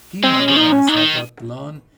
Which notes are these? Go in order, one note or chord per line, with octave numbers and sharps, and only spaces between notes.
G#3 C4
C#4
F3
D#4
C#4
D#4
D#3